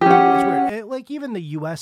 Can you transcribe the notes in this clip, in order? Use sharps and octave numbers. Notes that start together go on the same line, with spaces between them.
C#4 G4 F#5